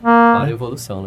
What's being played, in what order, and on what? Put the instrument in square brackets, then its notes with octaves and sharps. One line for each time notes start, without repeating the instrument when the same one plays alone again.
[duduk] A#3